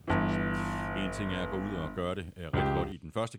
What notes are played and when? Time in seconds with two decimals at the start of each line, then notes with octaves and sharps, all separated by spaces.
0.08 G1 E3
2.53 C#2 G4